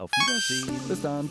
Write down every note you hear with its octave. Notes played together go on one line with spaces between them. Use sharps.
G#5
C#6
G6